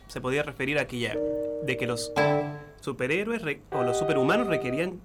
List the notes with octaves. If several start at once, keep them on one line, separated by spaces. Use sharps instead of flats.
D#4 A#4 D5
D3 E4 G5 A5
G4 B4 D#5 F#5